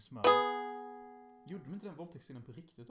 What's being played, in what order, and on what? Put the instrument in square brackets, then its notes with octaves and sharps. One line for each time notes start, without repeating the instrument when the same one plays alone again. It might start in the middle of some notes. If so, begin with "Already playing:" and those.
[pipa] B3 G#4